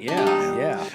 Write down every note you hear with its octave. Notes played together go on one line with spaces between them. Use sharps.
D4
G3
D#4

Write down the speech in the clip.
Yeah, yeah.